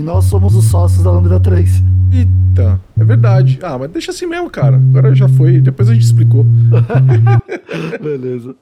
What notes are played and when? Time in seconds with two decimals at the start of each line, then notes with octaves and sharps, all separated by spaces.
0.14 F#2
0.33 F#2
0.51 A2
0.71 F#2
2.97 A2
3.15 A#2
3.35 C3
4.62 C#3
4.66 C3
5.80 A#2
6.94 C3
7.13 A2
7.22 A#2